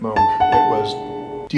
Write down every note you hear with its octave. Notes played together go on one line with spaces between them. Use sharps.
A5
F#5
A5